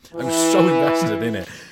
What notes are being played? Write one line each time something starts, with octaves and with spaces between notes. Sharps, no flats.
E3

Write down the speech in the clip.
I was so invested in it.